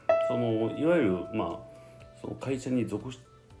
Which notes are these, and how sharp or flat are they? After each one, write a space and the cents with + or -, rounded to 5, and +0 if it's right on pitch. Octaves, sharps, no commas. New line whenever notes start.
E5 +0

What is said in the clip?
そのいわゆるまあその会社に属し